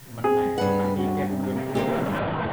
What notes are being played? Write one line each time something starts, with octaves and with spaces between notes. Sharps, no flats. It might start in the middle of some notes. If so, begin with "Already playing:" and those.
C4 G#4
G2 B4 F#5
F#4
C3
A#3 C4 G4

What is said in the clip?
meneh. Wis tak pikir, Bro.